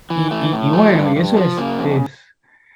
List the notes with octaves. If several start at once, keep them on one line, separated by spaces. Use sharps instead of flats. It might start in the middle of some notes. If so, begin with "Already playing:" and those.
E3
E3 A3
A2
F3 A3
G2
G2
F3
C#3 A#3
F2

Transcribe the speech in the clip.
Y, y- y bueno, y eso es, es,